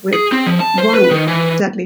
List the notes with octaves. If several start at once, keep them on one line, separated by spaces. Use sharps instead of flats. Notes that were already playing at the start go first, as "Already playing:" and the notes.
G#4
C4
F3
A5
C5
B4
D#3
E3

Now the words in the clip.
with one deadly